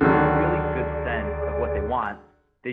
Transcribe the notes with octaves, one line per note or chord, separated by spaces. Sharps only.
D2 D3 D#3 F#3 G#4 D5